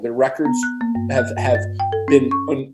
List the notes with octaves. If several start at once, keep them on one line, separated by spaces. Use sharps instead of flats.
B3
F#6
A#3
G2
F#6
G2
A6
G5
A4
C#4
C#6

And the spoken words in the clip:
Their records have have been